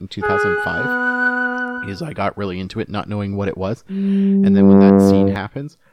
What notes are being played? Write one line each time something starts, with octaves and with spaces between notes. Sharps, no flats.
G#4 F#6
B3
G3
G2